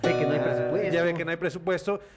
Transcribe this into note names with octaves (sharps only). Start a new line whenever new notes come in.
B2 F#4 D5 D#5